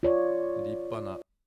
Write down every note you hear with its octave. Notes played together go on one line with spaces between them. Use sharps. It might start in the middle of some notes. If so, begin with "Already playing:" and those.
F4 C#5 D5